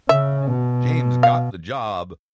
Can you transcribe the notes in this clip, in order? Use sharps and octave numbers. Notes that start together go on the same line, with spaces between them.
C#3 E5
B2
F5